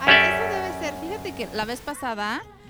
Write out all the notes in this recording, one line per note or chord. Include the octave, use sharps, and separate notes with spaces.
F#2 C#4 G4 A4 D5 E5